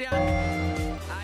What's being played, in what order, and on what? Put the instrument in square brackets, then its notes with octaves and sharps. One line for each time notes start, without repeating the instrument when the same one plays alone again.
[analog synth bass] F2 [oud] D#3 [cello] F3 F5 [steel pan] C#5